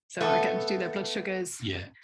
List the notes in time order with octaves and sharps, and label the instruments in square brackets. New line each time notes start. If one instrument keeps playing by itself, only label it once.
[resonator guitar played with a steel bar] A3 B3 A4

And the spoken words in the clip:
So I get them to do their blood sugars, Yeah.